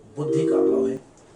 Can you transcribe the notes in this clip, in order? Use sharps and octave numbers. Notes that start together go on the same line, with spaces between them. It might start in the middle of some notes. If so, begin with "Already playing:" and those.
A#4
E4 G4
C#4 F#4 A#4
A#3 G4